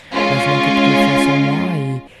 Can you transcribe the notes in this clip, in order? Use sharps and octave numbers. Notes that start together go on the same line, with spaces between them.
G#3 C#4 F4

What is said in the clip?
ben, je manquais de confiance en moi et,